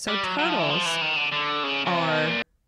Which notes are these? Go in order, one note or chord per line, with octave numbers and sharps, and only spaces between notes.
G3
F#3
F#3
F3
E3
F3
E3
D#3
D3
D3
C#3
C#3
C3
B2
A#2